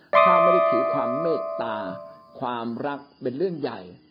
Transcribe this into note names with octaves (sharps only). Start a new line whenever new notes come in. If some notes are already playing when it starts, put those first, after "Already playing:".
D5 E5 C6 D6 D#6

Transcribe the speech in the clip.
ถ้าไม่ได้ถือความเมตตาความรักเป็นเรื่องใหญ่